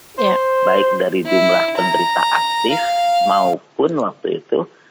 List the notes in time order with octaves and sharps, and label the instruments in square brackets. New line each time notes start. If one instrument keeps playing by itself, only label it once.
[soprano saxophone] C5
[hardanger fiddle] E4
A#5
F5